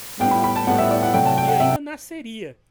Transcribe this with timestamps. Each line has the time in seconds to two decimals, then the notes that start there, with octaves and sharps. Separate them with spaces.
0.19 A2 G3 B3 G5
0.31 B5
0.44 B5
0.56 A5
0.67 A2 G3 B3 F#5
0.78 E5
0.91 D5
1.03 F#5
1.13 C3 F#3 A3 G5
1.26 A5
1.37 G5
1.48 F#5
1.60 C3 E5